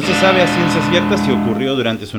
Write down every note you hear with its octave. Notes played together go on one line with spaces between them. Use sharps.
G#3 D4